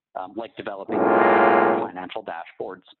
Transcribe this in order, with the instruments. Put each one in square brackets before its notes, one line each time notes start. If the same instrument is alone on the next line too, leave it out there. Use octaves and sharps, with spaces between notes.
[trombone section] B1 A2 G#3 A#3 F4